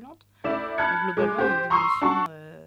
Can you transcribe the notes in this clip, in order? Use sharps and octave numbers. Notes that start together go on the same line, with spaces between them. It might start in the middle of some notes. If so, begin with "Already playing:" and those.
D2 E4 D5 E5 E7
A5 B5 F6 F#6 G#6 C#7
G#3 D6
G4 C5
A#5 C6 C#6 D#6 E6 C7
D4 F#4 A5 C#6